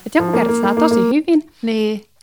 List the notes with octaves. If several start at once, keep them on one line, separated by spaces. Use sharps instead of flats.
F3
A#3
A#3
A#3
A#3
A#3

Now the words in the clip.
Että joku kerta saa tosi hyvin, niin.